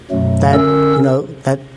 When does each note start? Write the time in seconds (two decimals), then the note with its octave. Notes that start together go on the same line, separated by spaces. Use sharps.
0.11 F#2 B2 F#3 A3
0.53 D3 C#4 A#4 E6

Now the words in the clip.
that, you know, that,